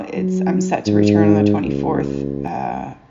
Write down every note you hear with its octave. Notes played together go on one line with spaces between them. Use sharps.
F#3
G#2
C#2